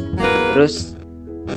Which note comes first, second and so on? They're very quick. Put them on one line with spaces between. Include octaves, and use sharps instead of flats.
F#3 A#3 A#4 B4